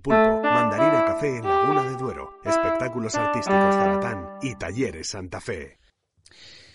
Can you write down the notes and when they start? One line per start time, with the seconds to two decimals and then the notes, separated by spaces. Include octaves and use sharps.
0.10 A3
0.44 D4
0.78 E4
1.45 G4
2.47 E4
3.14 D4
3.48 G3